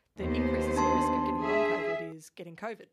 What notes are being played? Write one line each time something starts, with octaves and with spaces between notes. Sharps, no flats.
D#2 B3 C5
D4 A5 C6
G#4 E5